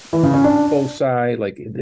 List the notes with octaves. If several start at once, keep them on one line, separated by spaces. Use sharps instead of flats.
E3
C#3
C#4
D4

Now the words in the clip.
foci like